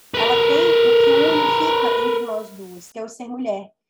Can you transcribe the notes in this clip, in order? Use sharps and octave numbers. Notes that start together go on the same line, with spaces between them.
A#4 B4